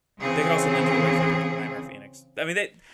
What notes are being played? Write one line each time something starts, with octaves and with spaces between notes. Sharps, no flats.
C#3 E3 C4 G#4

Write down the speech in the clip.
They could also link it away for Nightmare Phoenix. I mean, they